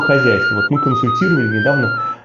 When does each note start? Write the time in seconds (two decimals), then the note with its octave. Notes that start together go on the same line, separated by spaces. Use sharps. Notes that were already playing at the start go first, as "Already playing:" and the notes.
Already playing: F6
0.75 E6
0.91 D#6
1.06 D#6
1.21 F6
1.36 F#6
1.51 G6
1.67 F#6
1.83 F6
1.97 E6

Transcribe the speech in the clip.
хозяйства. Вот мы консультировали недавно э,